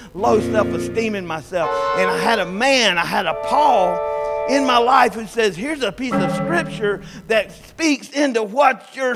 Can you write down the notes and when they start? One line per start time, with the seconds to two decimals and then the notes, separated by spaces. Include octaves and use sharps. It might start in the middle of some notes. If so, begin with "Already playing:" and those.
0.20 F2 A#2 F3
1.62 C#4 A4 A#4 F#5 C6
3.29 A4 D5 E5
6.11 D#3 E3 G3 C#4 A4 G5